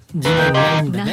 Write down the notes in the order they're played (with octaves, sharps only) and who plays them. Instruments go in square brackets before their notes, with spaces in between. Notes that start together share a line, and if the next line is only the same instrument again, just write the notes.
[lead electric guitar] D#2 E3 [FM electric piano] B4
[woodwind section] A#4 D#5 G5
[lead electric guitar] C3 D#4 [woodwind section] F4 G4 [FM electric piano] D#5 G#6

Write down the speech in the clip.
地面ないんだね。